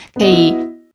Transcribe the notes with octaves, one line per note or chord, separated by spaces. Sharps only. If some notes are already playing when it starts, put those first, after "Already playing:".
B3 E4 F#4 D#5